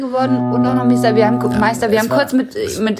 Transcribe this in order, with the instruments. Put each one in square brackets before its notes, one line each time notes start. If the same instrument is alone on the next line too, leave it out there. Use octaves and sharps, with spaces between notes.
[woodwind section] B2 B3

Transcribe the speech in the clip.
geworden und auch noch Meister. Wir haben ja, Meister. Wir haben kurz mit mit